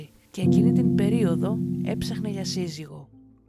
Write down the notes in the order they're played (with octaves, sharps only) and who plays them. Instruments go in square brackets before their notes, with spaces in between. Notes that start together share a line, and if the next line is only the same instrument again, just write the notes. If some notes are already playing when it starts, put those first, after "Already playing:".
[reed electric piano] G2 C#3 F3 F#3 B3 F4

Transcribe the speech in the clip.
και εκείνη την περίοδο έψαχνε για σύζυγο.